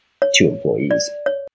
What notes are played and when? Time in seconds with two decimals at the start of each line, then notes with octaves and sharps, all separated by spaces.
0.22 C#5
0.91 D5
1.26 C#5